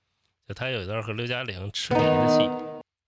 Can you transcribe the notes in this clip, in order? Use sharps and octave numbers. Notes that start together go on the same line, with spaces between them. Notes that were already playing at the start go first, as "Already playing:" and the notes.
D#3 B3 D#4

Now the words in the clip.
就他有一段和刘嘉玲吃梨的戏，